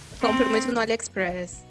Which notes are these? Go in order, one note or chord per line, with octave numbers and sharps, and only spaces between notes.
C4